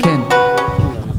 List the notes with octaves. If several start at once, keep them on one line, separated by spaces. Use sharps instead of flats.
C#4
F#4 B4
C#4